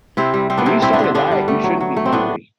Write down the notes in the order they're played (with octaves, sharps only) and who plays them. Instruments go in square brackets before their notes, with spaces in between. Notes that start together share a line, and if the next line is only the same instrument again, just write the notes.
[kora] C3 C4 E4
G3
G3 C4
B3 D4
C3 C4 E4
G2 C4 E4
B3 D4
D3 C4
D3 B3 D4
G3
A3
F#3
F#3
A3
C4
A2 B3 D4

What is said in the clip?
When you start a diet, you shouldn't be hungry.